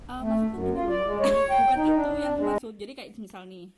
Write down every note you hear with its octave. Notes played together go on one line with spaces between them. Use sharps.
A3
F#2
F4
D5
G#3
C#5
C#5
G5
D#4
D4
G#3